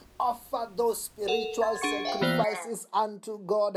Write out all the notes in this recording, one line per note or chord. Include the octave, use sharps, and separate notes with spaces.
A4 A#4 F#5
C6 G#6 A6
D4 G#4 F#5 C#6 C#7
E5 F5 G5
E3 A#3 B3 F4 C5 D5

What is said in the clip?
Offer those spiritual sacrifices unto God.